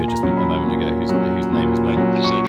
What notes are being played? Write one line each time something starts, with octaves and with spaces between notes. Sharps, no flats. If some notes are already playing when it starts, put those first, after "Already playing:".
Already playing: A#2 G#5
A#5
F#3 C#4
B5
A#2
F#3 C#4
A#2
F#3 C#4
C#6